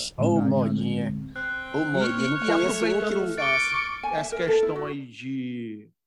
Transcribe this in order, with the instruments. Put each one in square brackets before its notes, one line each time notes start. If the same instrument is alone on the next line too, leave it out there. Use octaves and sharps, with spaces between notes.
[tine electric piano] A2 D3 G#3 C4
[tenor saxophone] C4 [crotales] F#6
[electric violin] C#5 [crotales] F6
[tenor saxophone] A3
[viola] C#6 D6 [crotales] A6 C#7 G7 [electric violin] D7
[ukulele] G#5
E5
A#4
A4
E4
F#4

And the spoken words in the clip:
Ô, oh, modinha. Ô, Molly, eu não e, aproveitando um essa questão aí de